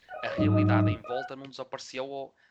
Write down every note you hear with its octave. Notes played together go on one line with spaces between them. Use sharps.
F#5
D#5
C#5
G#2 F#3 D#4 D#5
D#5
F#5